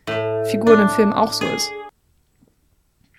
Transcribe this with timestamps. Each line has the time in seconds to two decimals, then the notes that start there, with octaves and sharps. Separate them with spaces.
0.07 A2
0.67 D4
1.41 G#4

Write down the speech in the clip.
Figuren im Film auch so ist.